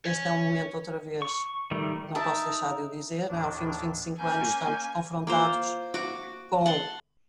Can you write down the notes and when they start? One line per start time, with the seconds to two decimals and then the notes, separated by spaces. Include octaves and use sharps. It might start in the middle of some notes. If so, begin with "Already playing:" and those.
0.05 C#5 G#5
1.22 C#6
1.71 D#3 G3 A3
2.15 D#4 A#4 E5 A5
3.28 D#2 A2 D4
4.19 A#3 C#4 G#5 G6
5.27 A#3 F4 C5
5.94 F#4 D6
6.66 F#5 A5 C6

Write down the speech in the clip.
Este é um momento, outra vez, não posso deixar de o dizer, não é? ao fim de 25 anos estamos confrontados com